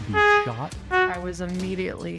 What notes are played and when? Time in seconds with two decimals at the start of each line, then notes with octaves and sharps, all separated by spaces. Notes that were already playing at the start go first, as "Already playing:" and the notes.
0.15 G#4
0.92 F#4